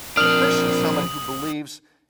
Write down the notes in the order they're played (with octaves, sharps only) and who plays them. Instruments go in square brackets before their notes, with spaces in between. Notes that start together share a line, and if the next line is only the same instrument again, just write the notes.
[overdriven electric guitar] F3 D4 [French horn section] C4 A#4 [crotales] D#6 F#7 [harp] F6